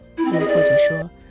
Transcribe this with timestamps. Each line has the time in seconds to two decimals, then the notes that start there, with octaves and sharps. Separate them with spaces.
0.17 E4
0.25 C4
0.33 D#5
0.40 G#4
0.48 D5